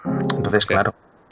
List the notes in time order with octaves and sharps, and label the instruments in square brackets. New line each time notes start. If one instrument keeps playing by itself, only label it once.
[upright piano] C#3 G#3 C4 [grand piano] F3
[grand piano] G3
A#3
G#3